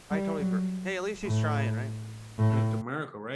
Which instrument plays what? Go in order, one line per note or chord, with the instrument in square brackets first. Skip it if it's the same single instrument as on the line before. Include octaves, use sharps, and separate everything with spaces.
[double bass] G3
F#3
A2
A2